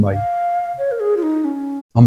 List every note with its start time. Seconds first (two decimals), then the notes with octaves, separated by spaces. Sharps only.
0.12 F5
0.78 C#5
0.92 A#4
1.00 G#4
1.17 F4
1.23 D#4
1.45 C#4